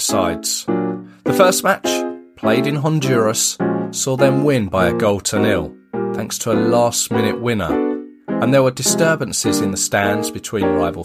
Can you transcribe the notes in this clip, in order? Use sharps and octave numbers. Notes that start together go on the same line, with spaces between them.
A3 C#4 E4 G#4
A#2 F#3 A#3 D4
B3 D4 G4
C4 F4 G#4 C5 D#5
A3 C#4 E4 G4
G3 C4 E4
A#2 F3 G#3 C#4 F#4
G#3 C4 F4 G#4
A#2 F3 A#3
G3 C4 D#4 F#4 A#4
A#2 G3 A#3
F#3 B3 D4 F4 A4
A#3 C#4 F#4 B4
B3 D4 F#4 A4
E3 G#3 C4
C3 F3 G#3
D3 G3 A#3 D4 G4
A#3 D#4 G#4
A#3 D4 G4 A#4 C#5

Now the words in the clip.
sides. The first match, played in Honduras, saw them win by a goal to nil, thanks to a last minute winner. And there were disturbances in the stands between rival